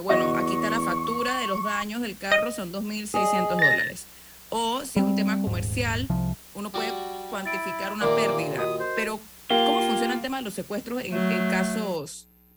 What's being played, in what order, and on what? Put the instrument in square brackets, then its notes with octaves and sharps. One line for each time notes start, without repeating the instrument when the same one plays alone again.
[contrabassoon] E2 [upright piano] F#4 D#5 A#6 [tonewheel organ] C#6
[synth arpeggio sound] D#5
[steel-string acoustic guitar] G#4 D#5
[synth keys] A6 A#6
[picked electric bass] G3 C4
D#1 G#2
C2 C3 F3
[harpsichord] G3 F#4
[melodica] E4 [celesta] A6 D7
[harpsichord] D#2 A#2 [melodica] A#3 D6 [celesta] D5 E5
[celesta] F#4 A#4 D#5 [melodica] D#6
[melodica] C5
[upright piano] A#3 [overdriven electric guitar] F4 [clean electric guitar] G4
[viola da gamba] F#3 [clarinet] A3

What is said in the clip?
bueno, aquí está la factura de los daños del carro, son 2.600 dólares. O si es un tema comercial, uno puede cuantificar una pérdida, pero ¿cómo funciona el tema de los secuestros en, casos